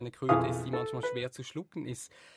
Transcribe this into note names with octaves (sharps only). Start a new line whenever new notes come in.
B1 F2 E3 G#4 F5 D#6
A4
B4